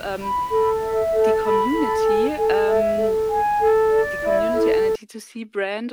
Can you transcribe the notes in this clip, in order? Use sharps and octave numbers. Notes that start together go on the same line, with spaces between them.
B5
A4
E5
A4
B5
A4
G#5
A4
E5
A4
G#5
A4
D5
E4
A4